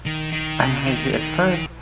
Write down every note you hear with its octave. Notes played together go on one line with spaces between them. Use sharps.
D#3
D#3
C#3
D#3
D#3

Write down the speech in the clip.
And I at first